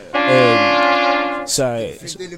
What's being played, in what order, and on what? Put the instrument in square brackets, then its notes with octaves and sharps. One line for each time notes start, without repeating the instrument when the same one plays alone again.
[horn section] C#4 D4 F4